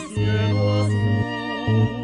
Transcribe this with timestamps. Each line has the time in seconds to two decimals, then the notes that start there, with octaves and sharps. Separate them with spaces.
0.17 G#2
1.67 A2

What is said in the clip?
cielo azul